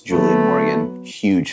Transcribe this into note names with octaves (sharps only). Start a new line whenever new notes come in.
F#3 A3 B3